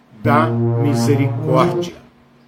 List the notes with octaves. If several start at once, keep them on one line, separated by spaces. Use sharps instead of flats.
A#2
C#3
D#3
F3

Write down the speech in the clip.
da misericórdia.